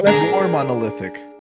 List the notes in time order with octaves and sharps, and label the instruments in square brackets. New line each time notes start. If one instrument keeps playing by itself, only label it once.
[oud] D4 G#4 A#4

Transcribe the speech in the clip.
that's more monolithic.